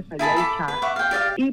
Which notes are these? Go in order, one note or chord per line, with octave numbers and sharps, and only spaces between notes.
E4 G#4 A5 B5
A4 B5 D6
B4
E5 F#5 C#6 D6
F5 G5
G4 D5 D#5 F5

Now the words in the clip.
estaría Bichada, y